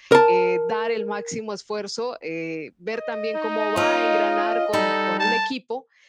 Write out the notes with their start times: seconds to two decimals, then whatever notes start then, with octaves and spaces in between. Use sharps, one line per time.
0.12 A#4 A5
2.93 D#5
3.36 D#4
3.76 C#4 F4
4.73 G3 D#4 A4
5.20 A5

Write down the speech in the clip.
eh, dar el máximo esfuerzo, eh, ver también cómo va a engranar con, con un equipo